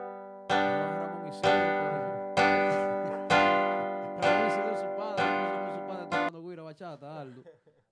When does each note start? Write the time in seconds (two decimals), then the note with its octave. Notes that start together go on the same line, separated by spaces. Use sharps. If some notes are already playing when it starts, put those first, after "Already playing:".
Already playing: G3 B3
0.50 G3 B3 D4
1.43 G3 B3 D4
2.37 G3 B3 D4
3.30 G3 B3 D4 F4
4.22 G3 B3 D4 F4
5.17 G3 B3 D4 F4
6.12 B3 D4 F4